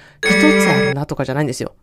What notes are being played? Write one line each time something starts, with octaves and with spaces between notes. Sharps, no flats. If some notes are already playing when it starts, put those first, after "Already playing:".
G3 A4 G#6 C#7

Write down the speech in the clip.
一つあるなとかじゃないんですよ。